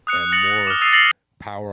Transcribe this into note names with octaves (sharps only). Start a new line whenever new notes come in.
D#6 F#6 C#7
F#6 A6 A#6 C#7 F7 F#7
D6 F6
D#6 E6 A6 C7 D#7
A6 A#6 C7 F7 F#7